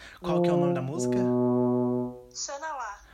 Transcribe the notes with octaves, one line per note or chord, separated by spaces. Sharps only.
F3
B2